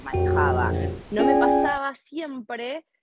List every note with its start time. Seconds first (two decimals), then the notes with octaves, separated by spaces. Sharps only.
0.13 A#1 F2 F#3 F#4 G5
1.19 C#4 F4 G#4 D5 G5 G#5